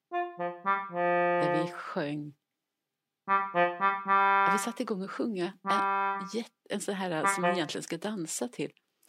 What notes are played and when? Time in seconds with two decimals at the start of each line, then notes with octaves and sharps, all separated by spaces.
0.13 F4
0.39 F3
0.66 G3
0.92 F3
3.28 G3
3.55 F3
3.81 G3
4.08 G3
5.66 G3
7.23 G3
7.43 F3